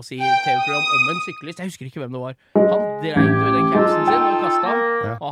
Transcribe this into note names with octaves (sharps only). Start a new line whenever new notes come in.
G5
D#6
G#3
A1 G4 G#6
G#3 D#4 F4 A4
G5
A#3